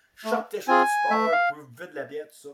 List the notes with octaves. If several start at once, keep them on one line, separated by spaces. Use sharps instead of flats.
A3
C4 F4 G#4 G#5
A3 E5
F5